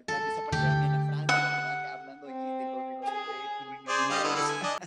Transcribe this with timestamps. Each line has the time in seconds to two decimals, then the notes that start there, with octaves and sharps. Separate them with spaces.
0.08 A4
0.52 D3 A3 G4
1.29 F#5
2.26 C4
3.04 G#4
3.88 G#4 C5 D5
4.10 G3 D#5 F5
4.24 D3 B3 E4
4.36 D3 E4 A4
4.49 G#5
4.63 D4 D#5